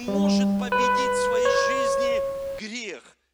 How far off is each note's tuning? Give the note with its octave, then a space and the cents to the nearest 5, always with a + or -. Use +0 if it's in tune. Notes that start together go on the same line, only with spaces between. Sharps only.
G3 +25
B4 +10
C#5 -20